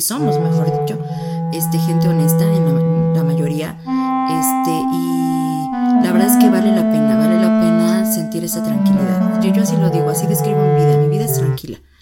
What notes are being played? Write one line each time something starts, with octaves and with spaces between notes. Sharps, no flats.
D3
E3
D3
E3
C4
C4
B3
A3
A3
B3
A3
A3
G3
F#3
A3
G3
E3
D3
E3
D3
C3